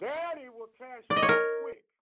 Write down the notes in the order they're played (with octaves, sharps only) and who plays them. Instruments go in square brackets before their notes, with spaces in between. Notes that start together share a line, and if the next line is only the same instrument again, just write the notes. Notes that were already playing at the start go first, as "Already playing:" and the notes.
[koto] D5
D#5
C#5
A#4